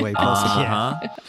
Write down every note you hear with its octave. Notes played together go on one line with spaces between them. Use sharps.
D#5 F5 G#5 A5 D#6 F6